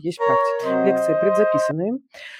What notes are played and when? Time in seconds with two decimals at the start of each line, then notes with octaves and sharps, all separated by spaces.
0.20 A#4 C#5
0.63 C3 F#3 C4 C5 D#5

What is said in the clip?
есть практики. Лекции предзаписанные.